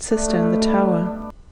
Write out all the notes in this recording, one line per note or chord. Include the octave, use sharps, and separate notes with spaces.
A3 D4
B2
B2
G3
D4
D4
D4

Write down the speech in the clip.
sister in the tower.